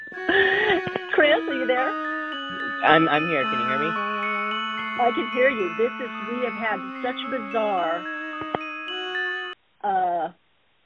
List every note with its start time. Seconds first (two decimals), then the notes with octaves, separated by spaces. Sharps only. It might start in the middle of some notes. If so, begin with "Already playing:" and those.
Already playing: A6
0.14 F#4 G#6
0.42 D#7
0.68 G#6
0.96 F#7
1.23 E4 D#6
1.50 F#6
1.77 D#4 D#6
2.05 A6
2.32 C#4 F#7
2.60 A6
2.87 E6
3.14 D#7
3.41 A3 F#7
3.68 F#6
3.96 G#3 C#6
4.23 C#7
4.51 A3 F#7
4.78 C7
5.05 E6
5.33 D#7
5.59 A3 E7
5.87 F#6
6.15 D#6
6.42 C#7
6.69 C4 E6
6.96 C7
7.23 C#4 E6
7.51 E7
7.78 D#4 F#7
8.05 G#6
8.33 D#6
8.61 D#7
8.88 F#4 F#7
9.15 A6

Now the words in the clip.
Chris, are you there? I'm I'm here. Can you hear me? I can hear you. This is we have had such bizarre uh,